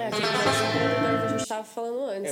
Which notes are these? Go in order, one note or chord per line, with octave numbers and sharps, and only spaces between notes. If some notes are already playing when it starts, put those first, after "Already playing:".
G#3
A3
B3
A2 A3 C4
A1
A1
C3